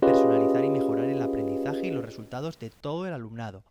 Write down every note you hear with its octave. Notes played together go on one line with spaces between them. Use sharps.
C#4 F4 G4 G#4 B4 D#5